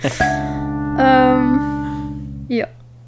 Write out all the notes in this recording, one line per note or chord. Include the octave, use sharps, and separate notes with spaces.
C#2 D4 E5 F#5 G#6